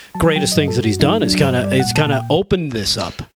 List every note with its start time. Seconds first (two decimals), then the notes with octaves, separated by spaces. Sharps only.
0.15 F#3 A5
0.36 F#3 G5
0.52 G2 D#5
0.68 A4
0.78 G2
0.84 F#4
1.00 F#3 D#4
1.21 F#3 D4
1.43 G2 C5
1.63 G3 D5
1.80 F#5
1.85 A#2
1.95 A5
2.07 A#2
2.12 G5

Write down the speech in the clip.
greatest things that he's done is kind of is kind of opened this up.